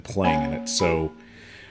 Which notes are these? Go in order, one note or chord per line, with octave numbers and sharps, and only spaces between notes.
A#3 C#4 C#5 F#5 G#5 B5
G4 G#5 B5